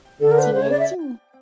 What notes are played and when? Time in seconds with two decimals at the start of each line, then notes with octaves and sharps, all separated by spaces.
0.21 D3 A4
0.31 A#4
0.38 C5
0.43 B4
0.54 C#3 C5
0.62 C#5
0.70 D5
0.79 E5